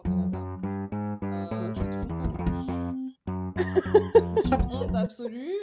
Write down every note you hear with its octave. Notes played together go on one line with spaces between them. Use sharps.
F2 F#3
F#2
G2
G#2
G2
A2
F#2
G2 C4
C4
E2
A#3
E2
F2
C4
F2
F#2
F#2
F#2
F2
F2 B3
C4
B3
F#2
F#3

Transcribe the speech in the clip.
au Canada. Euh, Je l'ai toujours pas lu. c'est une honte absolue.